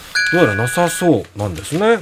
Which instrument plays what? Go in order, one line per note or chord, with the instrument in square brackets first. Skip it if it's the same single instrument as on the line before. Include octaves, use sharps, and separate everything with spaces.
[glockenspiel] F#6 G#6 D7